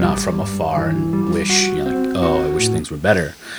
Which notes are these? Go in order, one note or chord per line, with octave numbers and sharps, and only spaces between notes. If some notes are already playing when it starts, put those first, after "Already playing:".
G3
G2
E3
G3
F#4
C4
F#4
A2